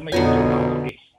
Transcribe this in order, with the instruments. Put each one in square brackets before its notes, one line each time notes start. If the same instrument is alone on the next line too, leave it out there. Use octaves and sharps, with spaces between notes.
[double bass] F2 D#4 [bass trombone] B2 [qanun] D3 B3 G#5 [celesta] F4 C#5